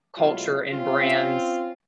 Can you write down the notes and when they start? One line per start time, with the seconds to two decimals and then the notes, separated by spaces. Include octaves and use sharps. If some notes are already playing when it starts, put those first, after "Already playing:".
0.17 B2 F#3 G#3 A3 E4 F4
0.72 C4 C#4 F4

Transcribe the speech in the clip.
culture and brands